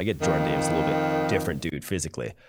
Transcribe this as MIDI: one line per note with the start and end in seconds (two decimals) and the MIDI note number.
0.21 1.56 41
0.21 1.56 51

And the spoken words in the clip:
I get Jordan Davis a little bit different dude physically,